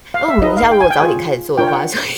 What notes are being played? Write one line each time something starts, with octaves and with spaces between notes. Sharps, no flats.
F5
E5
D#4 G#4 B4 D#5
F5
G5
G#5
G5
F4 G#4 C#5 G#5
D4 F4 A#4 C#5 G5
G5
F#5